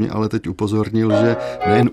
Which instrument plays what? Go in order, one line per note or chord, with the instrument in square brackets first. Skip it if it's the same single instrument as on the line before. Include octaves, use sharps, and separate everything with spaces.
[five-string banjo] C#4 D5 D#5
[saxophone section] B2
[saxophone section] E3 C4 G#4 [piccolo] F#5